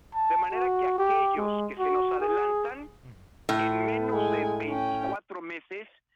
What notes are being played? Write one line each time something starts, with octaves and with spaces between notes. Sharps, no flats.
A5
F#4
G4
G#3
F#4
G#4
A2
G#3 G#5
C#4 G5